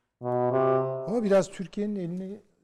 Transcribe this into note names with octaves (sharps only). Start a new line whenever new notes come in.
B2
C3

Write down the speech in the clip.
Ama biraz Türkiye'nin elini